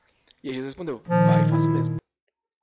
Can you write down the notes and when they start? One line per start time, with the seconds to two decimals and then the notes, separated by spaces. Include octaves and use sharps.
1.08 A#2 D#3 F3
1.50 E4